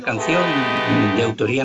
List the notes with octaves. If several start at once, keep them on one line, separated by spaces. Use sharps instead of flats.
G#3 A3 B3 G4 B4 D#5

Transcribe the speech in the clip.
canción de autoría